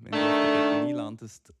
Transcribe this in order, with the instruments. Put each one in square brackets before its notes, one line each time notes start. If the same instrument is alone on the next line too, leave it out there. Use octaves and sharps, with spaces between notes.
[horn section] D#3 A3 [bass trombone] D4